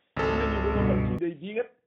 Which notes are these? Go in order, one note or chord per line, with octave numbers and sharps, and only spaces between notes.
G#1 C#2 A4
G2 B2